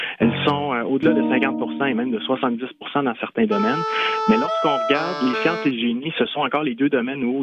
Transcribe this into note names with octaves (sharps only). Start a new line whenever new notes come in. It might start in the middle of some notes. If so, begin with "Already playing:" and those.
F#1
A#3 D4 D#4
A4
E5
D3
A3